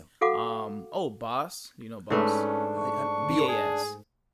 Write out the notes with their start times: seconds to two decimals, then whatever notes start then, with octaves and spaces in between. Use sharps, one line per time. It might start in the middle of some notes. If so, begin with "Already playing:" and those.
0.21 F#4 A4 F5 F#5 D6
2.10 G#2 A3 C#4 D4 B4
2.78 C#6
3.48 G#4